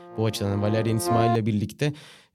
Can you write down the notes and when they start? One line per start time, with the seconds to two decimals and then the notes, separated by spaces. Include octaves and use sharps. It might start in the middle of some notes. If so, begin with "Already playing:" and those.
Already playing: F3
0.09 A#2
0.28 A#2
0.48 F3
0.67 F2
0.86 F3
1.05 F2 F4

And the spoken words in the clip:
bu açıdan. Yani Valerian İsmail ile birlikte